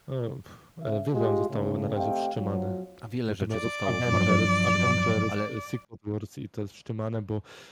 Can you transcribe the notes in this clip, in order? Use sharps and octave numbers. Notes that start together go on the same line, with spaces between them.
C#3 E5
G#3 F4 G4
A2 C#3
A3 C4 G4 D#5 F5 G5
F2 A2 F3 F#3
D5
G2 F3 F#3